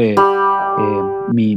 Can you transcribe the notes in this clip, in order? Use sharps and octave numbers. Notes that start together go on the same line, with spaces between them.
G3